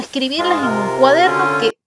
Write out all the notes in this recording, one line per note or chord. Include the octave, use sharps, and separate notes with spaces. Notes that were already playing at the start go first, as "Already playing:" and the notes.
G#2 G#3 F4
C3 A#4
D3 C#4 F4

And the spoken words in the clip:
escribirlas en un cuaderno que